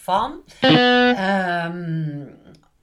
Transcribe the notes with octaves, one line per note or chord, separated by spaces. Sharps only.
C4
D#3
B3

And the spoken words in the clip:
van. Ehm,